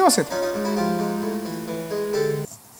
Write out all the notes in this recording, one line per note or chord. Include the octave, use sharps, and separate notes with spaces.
D4
C#4 D#4 F4
D#4 F4
G#2
E4 F#4
F3 F4 G4
G#2
A2
E3
E3
G#3
D3 G4 A4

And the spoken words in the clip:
va a hacer?